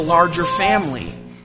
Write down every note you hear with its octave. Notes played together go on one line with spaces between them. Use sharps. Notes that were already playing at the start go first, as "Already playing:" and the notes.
C5
C5
G5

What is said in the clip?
larger family.